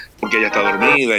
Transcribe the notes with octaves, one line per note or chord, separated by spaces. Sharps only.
C6 F6
G#5
D#2 C4 D#4 B4 D#5 D#6
A#4 G5
C3 D#4 G4 A4 B4 D6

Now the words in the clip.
porque ella está dormida.